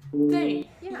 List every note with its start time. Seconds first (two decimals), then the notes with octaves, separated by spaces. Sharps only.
0.13 D3